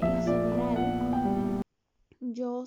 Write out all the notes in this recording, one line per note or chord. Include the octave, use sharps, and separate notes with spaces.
A#1 E5
A#2 D5
B3 D5
A#2 F#5
B3
G5
G3